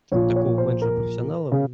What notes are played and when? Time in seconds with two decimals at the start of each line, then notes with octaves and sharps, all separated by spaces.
0.12 A#1 A#2 F3 C#5
0.36 C#5
0.58 C5
0.82 A#4
1.52 C#3